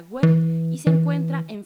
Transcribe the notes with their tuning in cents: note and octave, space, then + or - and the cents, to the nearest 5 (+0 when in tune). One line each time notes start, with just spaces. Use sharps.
E3 -10
E3 -15